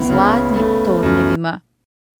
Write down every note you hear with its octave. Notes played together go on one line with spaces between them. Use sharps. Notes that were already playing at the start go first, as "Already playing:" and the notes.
Already playing: C#2 B3 E4
C#3
A3
F#2